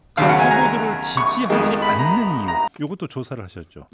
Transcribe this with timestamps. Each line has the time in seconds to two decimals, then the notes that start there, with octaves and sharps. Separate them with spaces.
0.17 D#2 C#3 F#3 F5
0.29 F#5
0.39 G#5
0.51 A#5
1.17 C#6
1.50 F2 D#3 G#3
1.82 B5
1.99 A#5
2.48 A#5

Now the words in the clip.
각 후보들을 지지하지 않는 이유, 이것도 조사를 하셨죠.